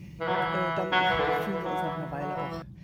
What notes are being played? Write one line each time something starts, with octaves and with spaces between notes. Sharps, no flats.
E3
F#3
E3
F#3
E3
D3
E3
E3
F#3
E3
E3
F#3
E3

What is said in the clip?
Äh, dann fühlen wir uns nach einer Weile auch